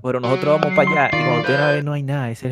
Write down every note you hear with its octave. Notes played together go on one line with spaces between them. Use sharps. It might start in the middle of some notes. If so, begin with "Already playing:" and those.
F#3
C7
C6
D#3 F4 D5
B4 C5 F5 G6